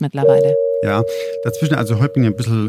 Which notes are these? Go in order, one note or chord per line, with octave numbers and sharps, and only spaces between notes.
A#4 C#5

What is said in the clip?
mittlerweile. Ja, dazwischen, also heute bin ich ein bisschen,